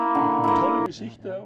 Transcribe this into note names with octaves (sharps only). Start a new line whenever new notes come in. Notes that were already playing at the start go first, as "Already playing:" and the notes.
Already playing: A#3 E4
D3
A#3 E4